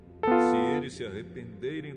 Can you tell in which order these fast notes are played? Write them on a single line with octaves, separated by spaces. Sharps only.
A4 B3 F4